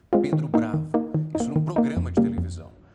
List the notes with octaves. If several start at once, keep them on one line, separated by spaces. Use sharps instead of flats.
G#3 C4 F4
D#3
A#3 D#4
D#3
A#3 D#4
D#3
D#4
A#3
D#3
A#3 D#4
F2
C#3 G3 A#3
F2